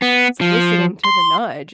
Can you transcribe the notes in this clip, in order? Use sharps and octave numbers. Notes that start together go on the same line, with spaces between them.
B3
F3
C6